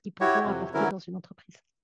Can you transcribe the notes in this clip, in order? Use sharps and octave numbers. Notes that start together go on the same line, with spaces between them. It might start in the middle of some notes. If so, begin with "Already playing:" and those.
E4 F#4 G4 C#5
F2 C3
D3 E3 F#3 C#4 E4 A#4